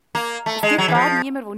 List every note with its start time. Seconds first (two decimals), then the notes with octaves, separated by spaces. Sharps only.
0.15 A#3
0.46 A3
0.63 G#3
0.78 F#3
0.88 E3
0.95 F3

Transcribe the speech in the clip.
Es gibt gar niemanden,